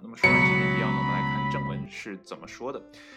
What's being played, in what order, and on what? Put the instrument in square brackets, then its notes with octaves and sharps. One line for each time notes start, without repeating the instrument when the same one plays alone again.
[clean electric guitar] C#2 B2 [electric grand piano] F#3 [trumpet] B5 [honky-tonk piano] C#7